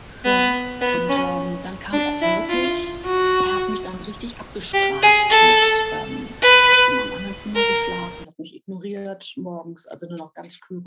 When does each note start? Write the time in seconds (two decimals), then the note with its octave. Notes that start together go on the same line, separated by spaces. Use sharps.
0.25 B3
0.81 B3
1.09 C#4
1.93 D4
2.21 E4
2.49 F4
3.06 F#4
4.74 G4
5.03 G#4
5.31 A4
6.42 B4
7.55 A#4